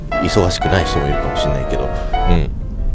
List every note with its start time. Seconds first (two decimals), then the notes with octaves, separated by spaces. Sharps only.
0.11 D3 G3 A#3 C#4 E5
0.61 D#3 G#3 C#4 F#4 B4 F#5
0.79 F#5
0.95 F#5
1.12 G#3 B3 D4 F4 A4 E5
1.37 D#5
1.62 D#3 F#3 A#3
2.13 A#2 F#3 B3 E4 A4 F#5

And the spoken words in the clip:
忙しくない人もいるかもしんないけど。うん。